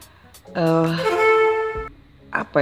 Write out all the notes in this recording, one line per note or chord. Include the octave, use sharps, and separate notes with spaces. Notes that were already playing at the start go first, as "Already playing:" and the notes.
C5
A4
F4
A4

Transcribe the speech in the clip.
uh, apa